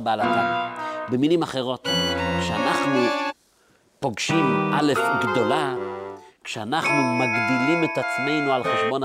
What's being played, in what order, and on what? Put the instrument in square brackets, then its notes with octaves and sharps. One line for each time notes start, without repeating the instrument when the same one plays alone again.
[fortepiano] B1 A#2 [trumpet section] B4 F5
[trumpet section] D#4
[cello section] F2 [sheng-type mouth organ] C#4 B4 [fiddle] F#6
[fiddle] C5 A#5
[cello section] C#4 F4 [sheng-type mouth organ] D4 C#5 G#5
[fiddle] D5 A5
[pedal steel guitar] D#3 G3 B4 [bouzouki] B3 D#4 E4 [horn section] G4
[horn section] C3 A#3 [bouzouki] F#4 A4 A#5 [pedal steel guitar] D#6 F6
[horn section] G#4 C5
G2
[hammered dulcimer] E4 A4 C#5 [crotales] C#7 D#7
[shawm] F5
F5
[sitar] A3 C4 [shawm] D#5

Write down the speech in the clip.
בעל התניא. במילים אחרות, כשאנחנו פוגשים א' גדולה, כשאנחנו מגדילים את עצמנו על חשבון